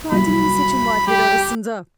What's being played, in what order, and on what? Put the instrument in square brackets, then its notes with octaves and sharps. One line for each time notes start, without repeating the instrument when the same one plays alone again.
[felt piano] C2 F#3 [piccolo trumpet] B5
[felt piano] G3 [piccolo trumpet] G4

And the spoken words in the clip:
Parti'nin seçim vaatleri arasında.